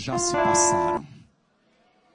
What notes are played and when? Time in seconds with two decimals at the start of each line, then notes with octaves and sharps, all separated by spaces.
0.12 F4
0.34 D4
0.38 E4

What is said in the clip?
já se passaram.